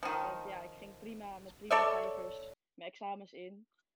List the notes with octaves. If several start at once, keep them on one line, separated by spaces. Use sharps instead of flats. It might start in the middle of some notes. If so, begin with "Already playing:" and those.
D#3 F3
A4 C#5 D5 E5